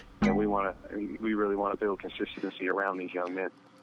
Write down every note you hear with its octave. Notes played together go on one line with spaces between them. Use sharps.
G#1 G#3 B3 F#5 G5 B6